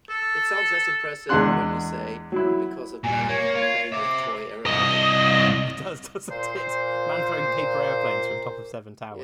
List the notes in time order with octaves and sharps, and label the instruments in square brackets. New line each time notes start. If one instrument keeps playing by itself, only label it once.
[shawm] A4
[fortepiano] E2 G#3 D4 F#5 C6 F#6
F#3 E4
[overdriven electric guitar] A#2 G3 [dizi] G#5
[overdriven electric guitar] A#3 [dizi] C#5
[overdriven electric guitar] F4
[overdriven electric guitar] C5 E5 [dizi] D6
[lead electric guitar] C2 D#5
[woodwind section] A#2 C5